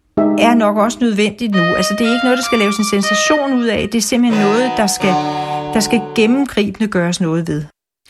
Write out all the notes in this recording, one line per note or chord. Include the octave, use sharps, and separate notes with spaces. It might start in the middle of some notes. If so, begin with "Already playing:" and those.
G#3 D#4 G4 G#4 E5
D#5
F5
D6
D#5
D#3 F#3 B4
D3 F#3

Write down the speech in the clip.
er nok også nødvendigt nu. Altså det er ikke noget, der skal laves en sensation ud af. Det er simpelthen noget, der skal, der skal gennemgribende gøres noget ved.